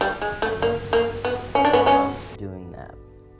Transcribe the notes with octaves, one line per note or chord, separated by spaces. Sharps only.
G3
G#3
A3
A#3
A#3
B3
C#4
D4
B3 C#4
B3 C#4